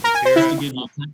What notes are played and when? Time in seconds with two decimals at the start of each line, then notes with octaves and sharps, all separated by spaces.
0.04 A#4
0.15 G#5
0.25 C5
0.36 E4